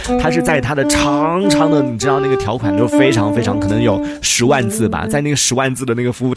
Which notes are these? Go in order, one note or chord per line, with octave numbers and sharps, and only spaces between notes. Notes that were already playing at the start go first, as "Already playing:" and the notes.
B3
B3
D4
D4
G4
D4
D4
E4
D4
A3
B3
D4
A3
G3
A3
A3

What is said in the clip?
它是在它的长长的，你知道那个条款都非常非常可能有十万字吧，在那个十万字的那个服务。